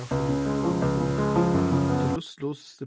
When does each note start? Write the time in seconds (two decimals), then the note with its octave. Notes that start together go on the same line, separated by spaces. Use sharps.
0.11 C#2
0.29 C#3
0.46 G#3
0.64 F3
0.82 C#2
1.00 C#3
1.18 G#3
1.36 F3
1.54 F#2
1.71 C#3
1.90 B3